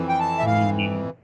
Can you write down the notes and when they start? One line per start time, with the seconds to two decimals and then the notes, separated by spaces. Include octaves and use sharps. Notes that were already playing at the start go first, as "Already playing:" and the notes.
Already playing: F2 E3
0.09 G5
0.20 A5
0.39 E5
0.46 F5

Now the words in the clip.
¿Y,